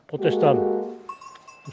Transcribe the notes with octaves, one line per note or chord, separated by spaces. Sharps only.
G#3 A#3 F#4 G4 A4